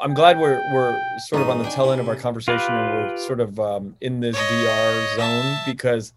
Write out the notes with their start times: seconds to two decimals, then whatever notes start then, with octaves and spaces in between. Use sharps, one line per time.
0.11 G5
1.34 G#2 E3 C#4 D#4 D#6
1.64 D4 G5 G#5
1.84 C3 E4
2.48 F4 G4 B4
4.33 C#5 D#5
5.18 E5 A5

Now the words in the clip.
I'm glad we're we're sort of on the tail end of our conversation and we're sort of um, in this VR zone because